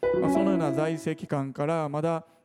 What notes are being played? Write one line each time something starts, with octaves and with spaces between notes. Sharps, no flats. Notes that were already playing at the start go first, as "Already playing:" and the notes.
B4
F#3
C#4
E4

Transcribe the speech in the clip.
まあ、そのような在籍感からまだ